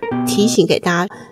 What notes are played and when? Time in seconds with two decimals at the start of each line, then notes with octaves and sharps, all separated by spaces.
0.03 A#4
0.11 B2 G4
0.40 B2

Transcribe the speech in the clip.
提醒给大家？